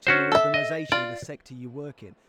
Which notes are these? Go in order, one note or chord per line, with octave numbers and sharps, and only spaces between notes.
C#4 F#4 C5
A4 E5
D#5
F4 D5